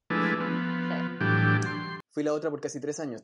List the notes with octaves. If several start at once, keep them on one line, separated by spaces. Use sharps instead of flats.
F3 G#3 A3 D4 E4 B4
F3 B3
A2 E3 F#3 G3 D4 G4
C6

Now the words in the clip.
Sí. Fui la otra por casi tres años.